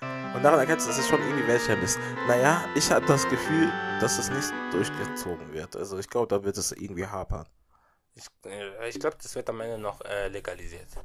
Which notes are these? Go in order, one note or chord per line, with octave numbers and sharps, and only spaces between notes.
C3 D5 E5
G3
E3
B3
E5
A#3 D#5 F5
A#4 C5
D3 A#4 C5
A4 B4
D4 G#4 A#4
A#3
B2
B2
C4 A4 B4
G3
F2
F2
C4 A4 B4
A#4 C5
F2
A4 B4
G2 G4 A4
F#3
G2
G2
D4 F#4 G#4
B3
D3
B3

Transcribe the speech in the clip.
Und daran erkennst du, dass es schon irgendwie weltfremd ist. Naja, ich habe das Gefühl, dass es nicht durchgezogen wird. Also ich glaube, da wird es irgendwie hapern. Ich, äh, ich glaube, das wird am Ende noch äh, legalisiert.